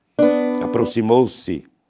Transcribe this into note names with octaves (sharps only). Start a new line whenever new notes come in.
B3 D4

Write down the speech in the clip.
Aproximou-se,